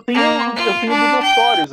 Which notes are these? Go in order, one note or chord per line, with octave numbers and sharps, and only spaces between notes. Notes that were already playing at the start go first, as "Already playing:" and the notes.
A#3
F4
D4
G5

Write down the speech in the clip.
tenho, eu tenho do Notorious